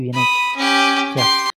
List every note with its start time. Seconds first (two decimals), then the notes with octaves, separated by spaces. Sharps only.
0.13 B5 D#6
0.56 C#4 G4
1.17 G4 C6